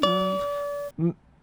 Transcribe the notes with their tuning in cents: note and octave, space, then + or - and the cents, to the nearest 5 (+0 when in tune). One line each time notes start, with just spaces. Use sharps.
D5 -35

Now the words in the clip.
嗯嗯，